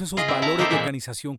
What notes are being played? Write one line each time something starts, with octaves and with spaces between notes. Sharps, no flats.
F4 G#4 D#5
C4 E4
E4 A5 A#5
A#3 D#4 G4 A4 C5
A#2 E3 G#3 E5